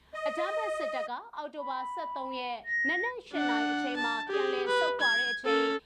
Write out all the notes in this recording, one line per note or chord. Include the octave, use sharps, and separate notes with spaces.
D#5
B5
A#6
D4 F#5
A5
G4 G#4
B4
G#6
C#4 A4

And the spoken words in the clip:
အကြမ်းဖက်စစ်တပ်ကအောက်တိုဘာ23ရက် နနက်8နာရီအချိန်မှာပြန်လည်ဆုတ်ခွာတဲ့အချိန်